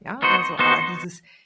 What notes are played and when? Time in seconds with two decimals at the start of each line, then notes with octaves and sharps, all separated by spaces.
0.22 B3 D#4 F#4 C5
0.59 B3 D#4 F#4 C5